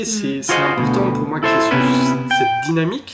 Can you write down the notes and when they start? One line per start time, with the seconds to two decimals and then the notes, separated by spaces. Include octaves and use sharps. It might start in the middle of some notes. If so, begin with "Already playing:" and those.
0.49 F4 F#4 G#4 C5 D5 D#5
0.77 D2 G#2 B2
1.43 E4 A4 C5 E5
1.71 C3 B3 C#4 E4 B4
2.31 G5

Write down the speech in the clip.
Mmh. C'est important pour moi qu'il y ait ce, cette dynamique.